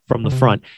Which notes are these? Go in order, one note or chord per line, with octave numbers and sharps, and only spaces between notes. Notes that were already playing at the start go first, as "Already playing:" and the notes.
D3
C3